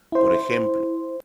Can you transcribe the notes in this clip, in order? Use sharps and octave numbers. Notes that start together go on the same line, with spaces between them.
E4 C5